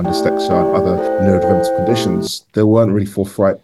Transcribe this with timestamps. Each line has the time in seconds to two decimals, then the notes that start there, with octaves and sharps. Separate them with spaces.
0.05 A3 E4 G4 D5 G5
0.51 A3 E4 G4 D5 G5
0.97 E4 A4 C5 G5
1.43 E4 A4 C5 G5
1.89 A3 E4 G4